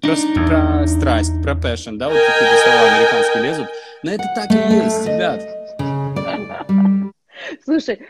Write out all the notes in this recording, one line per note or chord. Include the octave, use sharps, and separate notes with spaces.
D4 D#4
E2
A#4 D#5 G5 G#5
F#5
A3
A3
D#5
C#3
D5
G3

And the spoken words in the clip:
про про страсть, про passion, да, вот какие-то слова американские лезут, но это так и есть, ребят. Слушай,